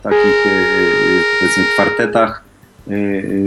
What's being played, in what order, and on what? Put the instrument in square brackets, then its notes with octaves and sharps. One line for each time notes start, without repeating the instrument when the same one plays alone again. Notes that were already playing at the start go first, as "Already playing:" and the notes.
[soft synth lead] G#4 [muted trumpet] A#4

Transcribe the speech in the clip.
takich e, e, powiedzmy kwartetach